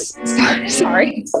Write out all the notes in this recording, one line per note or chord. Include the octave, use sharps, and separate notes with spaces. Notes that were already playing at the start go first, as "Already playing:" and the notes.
A#3 B3 D4 F#4
A#3 C4 C#4 D#4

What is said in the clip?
sorry, sorry,